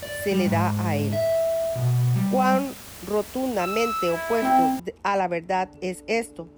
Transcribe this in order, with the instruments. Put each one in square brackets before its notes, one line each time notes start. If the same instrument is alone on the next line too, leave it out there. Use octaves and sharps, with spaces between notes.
[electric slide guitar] D5
G3
G#2
E5
B2
G3
[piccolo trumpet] E6
E4
[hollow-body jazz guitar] C4 G5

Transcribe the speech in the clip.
se le da a él. Cuán rotundamente opuesto a la verdad es esto